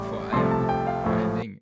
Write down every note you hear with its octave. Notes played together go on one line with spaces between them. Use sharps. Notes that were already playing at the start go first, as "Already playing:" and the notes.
Already playing: A1 A2 G3 D6
C2 C3 F3 A3 C6
A5
G5
F5
A1 A2 F3 A3